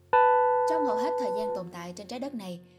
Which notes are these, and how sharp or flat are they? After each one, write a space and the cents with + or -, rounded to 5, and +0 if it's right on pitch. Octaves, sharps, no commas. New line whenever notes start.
B4 +5 A5 +0